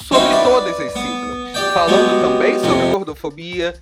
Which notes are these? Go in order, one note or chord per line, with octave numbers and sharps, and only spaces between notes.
C4 C#4 D#4 E4 F#4 B4
B4 D5
B3
G4 D5 G5
F#3 G#3 B3 G4
F2 C3 F3